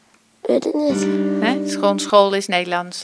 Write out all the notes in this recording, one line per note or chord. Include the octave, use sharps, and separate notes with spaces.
G3 D4 D#4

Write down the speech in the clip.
Weet het niet. Nee? Het is gewoon school is Nederlands.